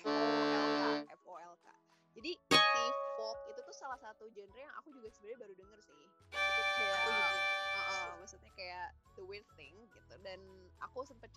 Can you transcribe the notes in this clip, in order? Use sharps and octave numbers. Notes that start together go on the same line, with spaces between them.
D3 A3
C#5 D#5 G#5 C#6
D5 G5